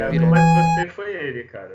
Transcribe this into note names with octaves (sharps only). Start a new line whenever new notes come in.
E3
G#5